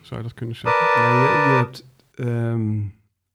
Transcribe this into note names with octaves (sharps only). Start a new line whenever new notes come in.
A#4 B4 D5 A5 D#6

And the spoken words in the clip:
Zou je dat kunnen zeggen? Nou, je, je hebt ehm,